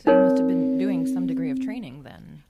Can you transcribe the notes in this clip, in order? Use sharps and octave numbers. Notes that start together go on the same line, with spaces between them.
C4 D#4 A#4 C#5